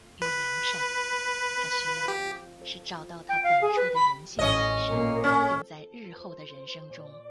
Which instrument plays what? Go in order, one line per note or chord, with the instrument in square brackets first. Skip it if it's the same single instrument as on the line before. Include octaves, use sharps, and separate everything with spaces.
[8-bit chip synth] B4
G4
[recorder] G5
F5
G#4
B4
B5
[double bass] A1 [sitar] C#4 D#5
[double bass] A#2 A#3
[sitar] C#4